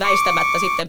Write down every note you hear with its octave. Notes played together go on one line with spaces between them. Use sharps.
C#6 D6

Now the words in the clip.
väistämättä sitten